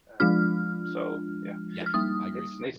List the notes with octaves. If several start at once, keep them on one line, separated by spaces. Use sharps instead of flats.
F3 G#3 D4 F4 F6
F6
G3 A#3 D#4 D#6